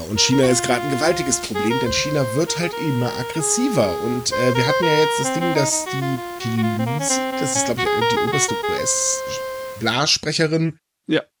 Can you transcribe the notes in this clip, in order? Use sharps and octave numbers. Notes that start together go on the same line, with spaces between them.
A#4
A#4
F#4
F4
G#4
A#4
C5
A#4
G#4
A#4
A#4
G#4
C5
A#4
C5
A#4
C4
C4
D#4
D#4
F#4
F4
F4
F#4
F#4
F4
C4
A#3
C#4
C4
C4
C#4
F#4
G#4
A#4
G#4
G#4
F#4
A#4
G#4
C5